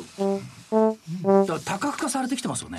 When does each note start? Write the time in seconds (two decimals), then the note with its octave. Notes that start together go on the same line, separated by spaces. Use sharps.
0.19 G3
0.72 A3
1.25 G3